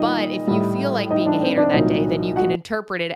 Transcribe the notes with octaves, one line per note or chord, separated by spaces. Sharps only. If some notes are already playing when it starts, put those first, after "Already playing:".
Already playing: A#2 G3 D#4 D#5
A2 G3
D#4 D#5
D4 D5
C4 C5
D4 D5
C2 A#2 F#3 D#4 D#5
F#4 F#5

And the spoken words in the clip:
But if you feel like being a hater that day, then you can interpret it